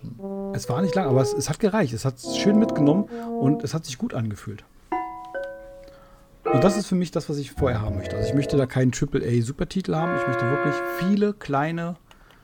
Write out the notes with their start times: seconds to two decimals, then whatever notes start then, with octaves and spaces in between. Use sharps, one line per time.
0.20 G3
0.66 B4
1.01 G#4
2.25 D#2 A#2 C4 E4 F4
3.10 A#3
4.92 E4 F#5 B5
5.35 C#5
6.46 F4 A4 A#4 D#5 G5
7.57 G#1 F2 C4 E4 F#5
7.75 F#2 A2 G#3
7.87 F2
8.03 A4 B4 E5
8.20 G2 B2
8.52 B2 C4
9.98 F4 C#5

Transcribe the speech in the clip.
Hm. Es war nicht lang, aber es, es hat gereicht. Es hat schön mitgenommen und es hat sich gut angefühlt. Und das ist für mich das, was ich vorher haben möchte. Also ich möchte da keinen AAA-Supertitel haben. Ich möchte wirklich viele kleine